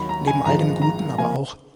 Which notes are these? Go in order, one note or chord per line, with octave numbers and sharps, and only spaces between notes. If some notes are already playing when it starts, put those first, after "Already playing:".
Already playing: D#2 D#3 F#3 B5
A#5
G#5
G#1 G#2 F3 G#3 A#5
A#5
F3 A#3 G#5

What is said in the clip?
neben all dem Guten aber auch